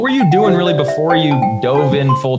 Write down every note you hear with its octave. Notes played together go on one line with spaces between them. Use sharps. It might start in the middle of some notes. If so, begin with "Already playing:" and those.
A5
G5
F#5
E4 G4 C5 E5
D5
D5
E5
E4 A4 C5 G5
A5
G5
D4 F#4 A4 C5 A5
C6